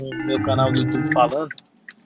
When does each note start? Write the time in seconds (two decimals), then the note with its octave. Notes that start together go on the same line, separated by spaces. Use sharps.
0.12 E4
0.20 D#4
0.28 D4
0.37 G#2 C#4
0.47 G#2
0.51 C#4
0.57 C3
0.65 B2 D#4
0.80 C3
0.88 D#4
0.95 D3 D4
1.04 D#3
1.14 E3